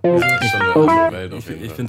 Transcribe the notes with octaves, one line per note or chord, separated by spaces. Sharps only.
F3
F5
G5
A#4
D#3
E4